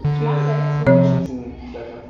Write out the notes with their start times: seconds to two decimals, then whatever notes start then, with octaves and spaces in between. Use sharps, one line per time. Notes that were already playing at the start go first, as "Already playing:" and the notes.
0.05 D3
0.87 C3 F3 C4 C#5